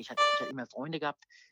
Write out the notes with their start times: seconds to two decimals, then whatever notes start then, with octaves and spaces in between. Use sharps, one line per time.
0.17 D5